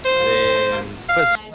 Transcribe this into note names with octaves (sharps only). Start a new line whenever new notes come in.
C5
F5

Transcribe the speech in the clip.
de, pues